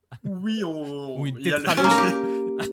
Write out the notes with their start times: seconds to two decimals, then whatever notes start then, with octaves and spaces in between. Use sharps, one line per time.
1.77 C#4
1.84 A#3
1.91 A#4
1.98 G4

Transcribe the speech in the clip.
Oui, on, ou une tétralogie.